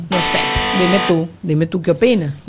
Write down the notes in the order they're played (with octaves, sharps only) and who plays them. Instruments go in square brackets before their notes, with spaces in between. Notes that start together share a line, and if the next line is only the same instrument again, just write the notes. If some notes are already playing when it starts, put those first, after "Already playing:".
[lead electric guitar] B3 A4